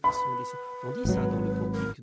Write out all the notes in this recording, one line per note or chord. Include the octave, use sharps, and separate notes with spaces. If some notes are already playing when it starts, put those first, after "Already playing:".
B4 B5
G#1 F#3
A#4